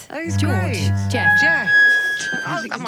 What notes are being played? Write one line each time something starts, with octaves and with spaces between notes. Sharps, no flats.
G2
G2
G#5
G#6
G6